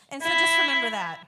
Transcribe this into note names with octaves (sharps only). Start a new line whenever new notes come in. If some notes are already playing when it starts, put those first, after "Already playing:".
E4